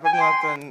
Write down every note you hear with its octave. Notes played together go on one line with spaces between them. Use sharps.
G#5
G5
C6